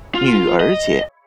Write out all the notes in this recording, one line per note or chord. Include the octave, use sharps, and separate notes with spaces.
F4
D#5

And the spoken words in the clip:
女儿节，